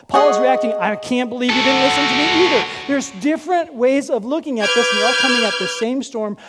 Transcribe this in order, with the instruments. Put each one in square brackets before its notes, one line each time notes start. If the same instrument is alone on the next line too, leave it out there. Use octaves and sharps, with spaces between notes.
[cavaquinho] G#4 D#5 F#5 C#6
[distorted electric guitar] F#4 A4
[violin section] B4 D6 F6 G6 G#6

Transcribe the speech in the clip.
Paul is reacting, I can't believe you didn't listen to me either. There's different ways of looking at this, and they're all coming at the same storm